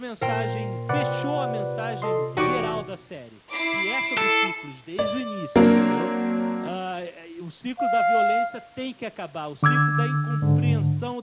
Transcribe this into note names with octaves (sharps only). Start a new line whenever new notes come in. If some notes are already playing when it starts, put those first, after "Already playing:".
A#2 A#3 A#4 C5 G5
C3 F4 G4 B4 D5 F#5
A4 D5 D#5 C6
E1 D#4 F#4 G4 C#5 D5 D6 G#6
E4 D6 C7
A4
D5
F#3 A#3 C4 D4 A#4
F5
D3 D6 E6 G#6
G#2 D3